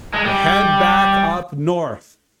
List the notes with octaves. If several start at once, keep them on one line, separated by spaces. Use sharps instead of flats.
G#3
G3